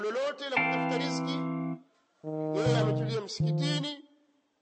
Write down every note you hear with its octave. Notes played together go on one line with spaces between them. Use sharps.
E3 C4 F5 G5 A5
D#3
C3 G3 B3
D#3 F3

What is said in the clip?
lolote la kutafuta riziki. Yeye ametulia msikitini